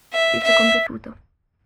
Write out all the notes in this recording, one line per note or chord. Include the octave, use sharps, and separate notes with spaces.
E5
E5